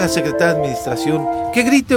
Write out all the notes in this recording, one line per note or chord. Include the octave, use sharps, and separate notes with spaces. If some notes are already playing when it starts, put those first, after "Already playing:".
Already playing: E4 A4 C5 E5
D5
E5
F5
F5
E4 A#4 G5
G5
F5
F5
F5